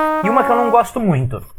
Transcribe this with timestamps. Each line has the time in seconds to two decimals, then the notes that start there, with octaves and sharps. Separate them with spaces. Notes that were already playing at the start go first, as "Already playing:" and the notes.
Already playing: D#4
0.24 C#4